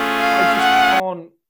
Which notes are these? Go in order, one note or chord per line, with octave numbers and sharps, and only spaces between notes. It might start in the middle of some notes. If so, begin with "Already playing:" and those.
Already playing: A3 C#4 F4 G#4
F5
F#5